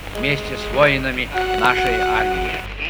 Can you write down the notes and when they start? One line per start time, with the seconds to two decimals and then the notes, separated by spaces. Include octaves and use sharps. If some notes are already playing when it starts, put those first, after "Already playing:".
0.15 G#3
1.35 F#4 F#5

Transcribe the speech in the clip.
вместе с воинами нашей армии.